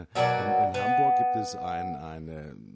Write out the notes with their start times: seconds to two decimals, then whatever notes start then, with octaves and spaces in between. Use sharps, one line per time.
0.15 B2 F#3 A#3 D5
0.74 B3